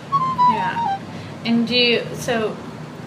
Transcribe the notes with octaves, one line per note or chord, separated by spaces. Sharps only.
C#6
C6
B5
A5
A#5
A#5
G5